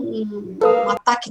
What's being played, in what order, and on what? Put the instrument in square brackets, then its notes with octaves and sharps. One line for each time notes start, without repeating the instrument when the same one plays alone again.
[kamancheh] A#3 F5 [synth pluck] A4 B4 D#6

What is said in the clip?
um, um, ataque